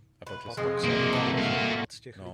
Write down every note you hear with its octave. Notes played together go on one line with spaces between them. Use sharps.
B4
F3 G#3 C4
C2 A#3
A3 F#4
A#2 F5